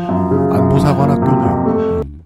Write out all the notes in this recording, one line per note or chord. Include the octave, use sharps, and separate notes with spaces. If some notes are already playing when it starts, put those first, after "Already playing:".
Already playing: F3
F#2
C#3
F#2
F3
A#3
C3
F2
A3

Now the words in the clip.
안보사관학교네요. 음.